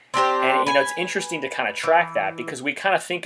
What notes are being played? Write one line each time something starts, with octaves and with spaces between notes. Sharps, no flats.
C4 D4 G4 C5
B4 G#5
E3